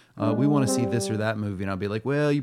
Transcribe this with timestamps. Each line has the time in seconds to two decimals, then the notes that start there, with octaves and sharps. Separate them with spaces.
0.20 G#3 D4
0.66 G3 C4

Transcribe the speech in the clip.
uh, we want to see this or that movie," and I'll be like, "Well, you